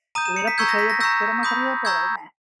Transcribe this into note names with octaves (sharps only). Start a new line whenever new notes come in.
A#5 D#6 G6 D#7
E7
C#7
B6
A#5 C#6 E6 G6 G#6
A#6
B6
A#6
A#5 C#6 E6 G6 A#6
B5 D#6 G6
A#5 C#6 E6 G6 G#6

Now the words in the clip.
hubiera pushado yo para que estuviera más arriba, pero nah,